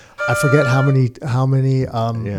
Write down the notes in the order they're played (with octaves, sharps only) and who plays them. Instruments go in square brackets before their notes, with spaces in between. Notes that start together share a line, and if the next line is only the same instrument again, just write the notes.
[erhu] D5 [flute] F6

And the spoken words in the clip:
I forget how many how many um, Yeah.